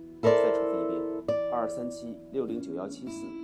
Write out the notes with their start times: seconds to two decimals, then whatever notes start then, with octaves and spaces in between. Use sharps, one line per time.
0.23 E4 A4 A#4 C5 D5
1.28 D5